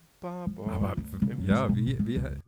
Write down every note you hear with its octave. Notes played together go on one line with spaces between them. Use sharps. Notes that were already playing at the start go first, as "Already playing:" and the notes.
F3
E3
F4
D2
C#3
F#3
G#1
B2
G#1
G#3
C#2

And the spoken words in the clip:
ba, ba, ba, ba, ba. Aber Irgendwie ja, so. wie, wie,